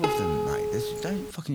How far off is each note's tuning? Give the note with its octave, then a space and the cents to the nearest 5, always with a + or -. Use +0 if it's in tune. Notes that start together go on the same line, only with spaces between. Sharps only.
G#4 +25